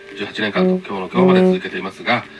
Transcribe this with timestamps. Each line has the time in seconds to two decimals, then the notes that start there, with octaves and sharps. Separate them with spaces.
0.56 F#3
1.15 F#3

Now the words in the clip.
18年間と今日の今日まで続けていますが、